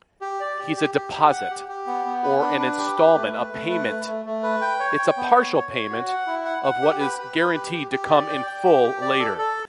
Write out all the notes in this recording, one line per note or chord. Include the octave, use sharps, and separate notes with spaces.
G4
D5
G4
G4
G4
G4
F#5
G4
G4
B3
B3
B4
D4
B4
G4
B4
A3
B4
A3
B4
A3
A3
A3
B4
G5
C#5
G5
B3
C#5
C#5
C#5
F#4
F#5
E4
F#5
F#5
G4
B4
B4
B4
G4
G4
G4
D5
G5
G5
G4
G4
D5
A4
A4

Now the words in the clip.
he's a deposit or an installment, a payment. It's a partial payment of what is guaranteed to come in full later.